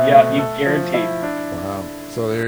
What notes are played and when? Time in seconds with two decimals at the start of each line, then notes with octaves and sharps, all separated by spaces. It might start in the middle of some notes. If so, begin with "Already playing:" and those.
Already playing: B2 C4 E5
0.10 A3
0.39 A4
0.67 F3
0.94 E4
1.23 D4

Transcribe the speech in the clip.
Yeah, you guaranteed. Wow. So there